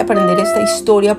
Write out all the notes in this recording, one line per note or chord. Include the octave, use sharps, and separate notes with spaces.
D#5
E5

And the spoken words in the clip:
aprender esta historia